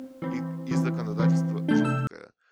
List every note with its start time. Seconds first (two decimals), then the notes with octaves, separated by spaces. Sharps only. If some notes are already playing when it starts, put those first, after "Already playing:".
Already playing: C4
0.22 E3 C4
0.71 E3 C4
1.19 E3 C4
1.68 C3 A3 D4 G6
1.85 E6